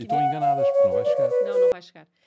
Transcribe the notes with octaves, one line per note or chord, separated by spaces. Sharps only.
F5
F#5
F5
C#5
C#5
B4
D5
C#5
B4
B4